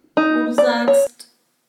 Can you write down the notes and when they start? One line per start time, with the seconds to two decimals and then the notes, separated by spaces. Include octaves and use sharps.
0.17 D#4
0.58 D5
0.88 C#5